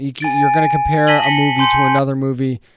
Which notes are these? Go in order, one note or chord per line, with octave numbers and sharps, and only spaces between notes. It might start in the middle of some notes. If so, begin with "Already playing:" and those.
G#5 A6 D7
A5 A#6 B6 D#7 F#7 G7
B6 C#7
G#5 C6 G6 C#7